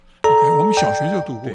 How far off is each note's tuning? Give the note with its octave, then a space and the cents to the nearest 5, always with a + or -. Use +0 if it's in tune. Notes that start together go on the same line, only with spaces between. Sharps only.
A4 -20 D5 +0 A#5 +0
D5 +25 G5 +0